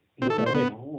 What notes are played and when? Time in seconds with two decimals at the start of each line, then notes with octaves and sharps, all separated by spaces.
0.22 C4
0.30 A4
0.38 A3
0.46 C5
0.54 B3